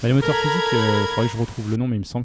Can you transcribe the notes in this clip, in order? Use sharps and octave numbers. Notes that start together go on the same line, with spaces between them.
A4 A#4 A#5 B5 G#6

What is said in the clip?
Bah, les moteurs physiques, euh, faudrait que je retrouve le nom, mais il me semble